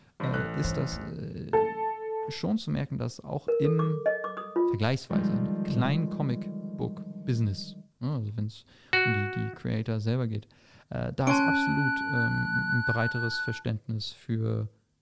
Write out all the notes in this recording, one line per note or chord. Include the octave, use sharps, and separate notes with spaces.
G2 E3 D#5
A1 A4 F#6
G2 E3
E2
A4
A#4
A4
D6
D#5
D6
D#6
F4
D3 D#3 F3 G3 G#3
F#4
C#4 A5 C6 F#6 D7